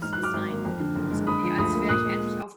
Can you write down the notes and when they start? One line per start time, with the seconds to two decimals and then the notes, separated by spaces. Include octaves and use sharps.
0.02 G#2 F6
0.13 F#3 F#6
0.23 D6 F6
0.33 G#1
0.49 A#3
0.65 F2
0.80 D3
0.95 F#1
1.11 G#3
1.27 D3 B5 D#6
1.43 F3
1.58 D2 B5 D#6
1.73 A#3
1.89 A#2 D#6 F#6
2.05 G#3